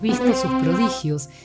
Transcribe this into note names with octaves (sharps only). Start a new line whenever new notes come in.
B3
B3
C4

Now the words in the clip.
visto sus prodigios